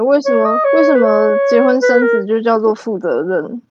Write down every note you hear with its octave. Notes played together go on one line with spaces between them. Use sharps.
C#5
D#5
C#5
B4
C#5
B4
A#4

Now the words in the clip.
为什么为什么结婚生子就叫做负责任？